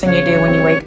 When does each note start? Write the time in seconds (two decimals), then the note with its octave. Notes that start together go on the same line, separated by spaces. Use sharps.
0.05 C#3 C#5
0.27 F#3
0.48 C4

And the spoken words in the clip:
thing you do when you wake